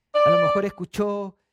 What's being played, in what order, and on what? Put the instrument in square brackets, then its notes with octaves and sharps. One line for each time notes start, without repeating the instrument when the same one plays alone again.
[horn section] D5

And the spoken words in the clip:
a lo mejor escuchó